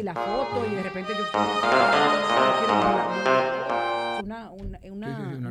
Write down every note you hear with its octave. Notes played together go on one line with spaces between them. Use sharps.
A#2 G#4
G4
D#5
G#2 D#5
A#2 F5
C3
A#2
D3 D#5
D#5
A#2
C3
D#5
G#2
A#2
C5
C3
A#2 G5